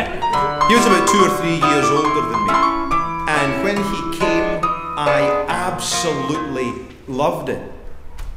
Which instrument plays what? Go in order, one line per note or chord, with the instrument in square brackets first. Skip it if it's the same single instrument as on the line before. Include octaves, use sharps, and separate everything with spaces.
[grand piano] A#5
[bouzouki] D3 [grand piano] B5
[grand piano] C6
[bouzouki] G3 B3 E4
[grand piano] C#6
C6
[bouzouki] D3 [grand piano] C#6
[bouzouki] G3 B3 E4 [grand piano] D#6
[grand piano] D6
C#6
[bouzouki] E3 [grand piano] C6
[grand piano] C6
[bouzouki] A3 C#4 E4
[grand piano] C6
C#6
[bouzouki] E3 [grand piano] D6
[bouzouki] A3 C#4 E4
E3
G#3 B3 D4
[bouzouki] E3 [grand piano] D#6
[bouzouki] G#3 B3 D4
A#2
F3 A#3
A#2